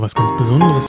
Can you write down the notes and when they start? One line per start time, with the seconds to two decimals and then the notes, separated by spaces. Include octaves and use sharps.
0.16 F2 C3 D#3 A#5 C#6
0.61 D#2 C#3 G#3 G#5 C6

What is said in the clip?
was ganz Besonderes